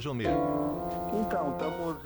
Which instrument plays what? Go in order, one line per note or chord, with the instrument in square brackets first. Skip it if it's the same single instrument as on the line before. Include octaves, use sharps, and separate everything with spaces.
[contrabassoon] F2 [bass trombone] D3 [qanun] E3 C#4 F4
[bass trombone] F3
[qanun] A#4 F#5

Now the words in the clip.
Jomir? Então, estamos